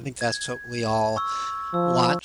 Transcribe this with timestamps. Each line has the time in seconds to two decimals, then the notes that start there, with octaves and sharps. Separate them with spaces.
0.21 G#6
1.16 C#6 E6
1.74 F3 E6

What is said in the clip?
think that's what we all want